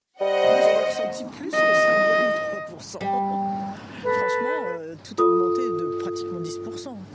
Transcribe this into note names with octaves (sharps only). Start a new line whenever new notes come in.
G3 C5 D#5 F#5
D#5
G3
A4 B4
F4 A4 D#6